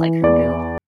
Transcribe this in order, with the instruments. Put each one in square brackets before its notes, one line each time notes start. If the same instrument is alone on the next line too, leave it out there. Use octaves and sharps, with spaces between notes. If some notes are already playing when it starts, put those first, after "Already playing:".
Already playing: [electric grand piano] E3
E2 D5